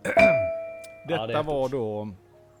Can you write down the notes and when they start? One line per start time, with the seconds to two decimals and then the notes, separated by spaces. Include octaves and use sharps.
0.17 E5 D7